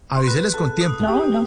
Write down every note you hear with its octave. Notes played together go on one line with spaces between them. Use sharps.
C6
B4 B5 F#6
A4 A5 F#6
D#6
G4 G5 D#6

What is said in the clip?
Avíseles con tiempo. No, no.